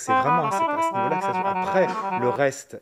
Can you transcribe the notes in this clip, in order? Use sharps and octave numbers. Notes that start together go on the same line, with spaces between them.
C4
B3
A3
G3
E4
D4
E4
G3
F#3
G3
F#3
G3
F#3
G3
F#3
A3
G3
F#3
G3